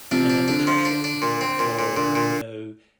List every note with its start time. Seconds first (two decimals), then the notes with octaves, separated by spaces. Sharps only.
0.11 C3 F3 D4
0.30 D4
0.48 D3 D4
0.67 F3
0.85 D4
1.04 D4
1.22 A#2
1.41 C4
1.59 A#2
1.79 A#2
1.96 A#2 D3
2.15 A#2